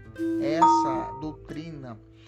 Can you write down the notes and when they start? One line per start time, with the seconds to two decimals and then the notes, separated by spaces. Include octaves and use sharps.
0.18 E4
0.62 A#5 D#6